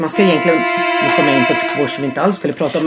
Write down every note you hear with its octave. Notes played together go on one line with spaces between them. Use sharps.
E4 F4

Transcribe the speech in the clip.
man ska egentligen, nu kommer jag in på ett spår som vi inte alls skulle prata om.